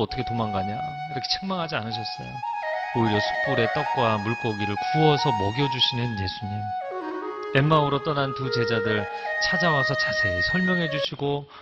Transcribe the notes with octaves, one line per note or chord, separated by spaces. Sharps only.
F#5
F#5
G#5
G#5
A#5
G#5
D#5
F#5
G#5
A#5
G#5
D#5
F#5
D#5
C#5
D#5
F#5
G#5
A#5
G#5
F#5
A#5
G#5
F#5
C#5
F#4
D#4
F#4
G#4
A#4
D#5
G#5
G#5
D#5
C#5